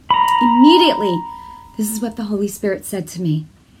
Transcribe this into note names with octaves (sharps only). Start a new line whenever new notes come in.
A#5 B5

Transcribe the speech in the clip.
immediately this is what the Holy Spirit said to me.